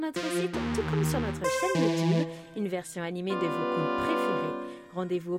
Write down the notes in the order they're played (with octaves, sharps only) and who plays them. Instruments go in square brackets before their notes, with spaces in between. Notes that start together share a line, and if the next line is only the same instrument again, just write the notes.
[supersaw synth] F3
D#2
C5
E3
[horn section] G3 B3 C#4 F4 B4 D5